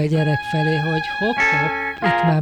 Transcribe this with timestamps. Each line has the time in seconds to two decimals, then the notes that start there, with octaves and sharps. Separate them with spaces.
0.14 G#5
1.38 C#4 A4
2.02 F4 G#4 A#4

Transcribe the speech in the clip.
a gyerek felé, hogy hopp-hopp, itt már